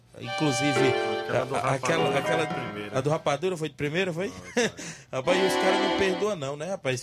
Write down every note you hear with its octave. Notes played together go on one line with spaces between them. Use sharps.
D5 G5
A3 F4 G4 A4
C#4 G4 C5
F1 D#3 G#3 F#5 F7
F1
D#5 F#5 B5 G6 C7
A#1
C4 D4 E4 F#4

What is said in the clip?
Inclusive, Aquela do a- aquela, foi de primeira. A do Rapadura foi de primeira, foi? rapaz, e os caras não perdoam, não, né, rapaz?